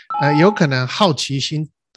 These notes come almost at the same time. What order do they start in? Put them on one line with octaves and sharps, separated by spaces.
E6 G#5 A5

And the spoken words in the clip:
呃，有可能好奇心